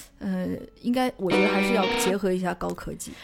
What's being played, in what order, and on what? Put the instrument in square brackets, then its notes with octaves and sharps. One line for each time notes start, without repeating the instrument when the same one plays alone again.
[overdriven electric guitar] G3 [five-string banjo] D#4 F#4 B4
[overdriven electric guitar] B3 A#4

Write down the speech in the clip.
呃，应该我觉得还是要结合一下高科技。